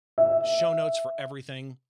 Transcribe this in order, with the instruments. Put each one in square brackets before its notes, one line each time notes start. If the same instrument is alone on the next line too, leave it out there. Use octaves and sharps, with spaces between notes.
[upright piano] E5